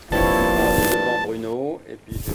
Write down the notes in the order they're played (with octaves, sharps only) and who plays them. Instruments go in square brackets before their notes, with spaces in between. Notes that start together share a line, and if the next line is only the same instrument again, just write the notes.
[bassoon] G2 [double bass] F3 A#3 [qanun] C4 E4 C#5 [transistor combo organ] A5